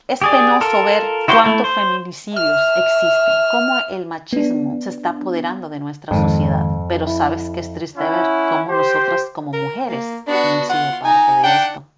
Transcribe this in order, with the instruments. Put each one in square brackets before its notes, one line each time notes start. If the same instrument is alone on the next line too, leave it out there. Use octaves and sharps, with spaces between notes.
[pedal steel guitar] G4 G#4 D5
F4 A4 A#4
E4 F#4 G4 C5
A3 E4
C5
[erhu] E5 [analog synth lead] F6
[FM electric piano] B3 D4
[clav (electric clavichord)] F2 [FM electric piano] G#2 D#3
[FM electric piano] E4
[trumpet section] C#4 E4 F#5
G4 C5
[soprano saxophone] A#4
A#3
[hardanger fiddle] B3 F#4 [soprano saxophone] D4
[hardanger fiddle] F4 [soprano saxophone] F#5
[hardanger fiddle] D#4 A#5 [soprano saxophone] G#5
[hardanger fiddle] D4 F#5 [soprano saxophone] G5